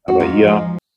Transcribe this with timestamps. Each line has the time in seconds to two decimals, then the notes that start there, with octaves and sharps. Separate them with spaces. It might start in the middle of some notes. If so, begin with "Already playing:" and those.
0.08 F#4
0.20 G#2 D#4 F4
0.44 F3 G#3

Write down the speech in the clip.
Aber hier